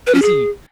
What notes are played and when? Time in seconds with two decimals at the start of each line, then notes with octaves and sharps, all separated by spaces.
0.07 B4
0.15 C#4
0.22 G#4